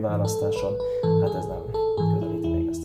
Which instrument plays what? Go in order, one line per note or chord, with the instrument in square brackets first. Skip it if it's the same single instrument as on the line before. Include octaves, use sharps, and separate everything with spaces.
[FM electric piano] G#2 E3
A4
A1 B4
B4
G#2 E3 A4
G#4
A1
A4
G#2 E3 G#4
E4
E2 E4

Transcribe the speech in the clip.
választáson, hát ez nem közelíti még ezt